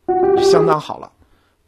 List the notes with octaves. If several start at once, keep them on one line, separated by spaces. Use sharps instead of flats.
F#4
G4
G4
G#4